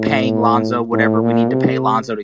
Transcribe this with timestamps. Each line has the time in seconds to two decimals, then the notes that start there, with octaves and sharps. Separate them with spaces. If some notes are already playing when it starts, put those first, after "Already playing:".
Already playing: A2
0.92 A2
1.21 A#2
1.50 C3